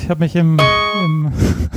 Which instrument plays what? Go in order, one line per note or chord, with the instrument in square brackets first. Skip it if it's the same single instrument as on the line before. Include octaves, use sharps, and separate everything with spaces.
[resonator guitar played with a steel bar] G#3 D#5 [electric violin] C#6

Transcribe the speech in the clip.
Ich habe mich im, im,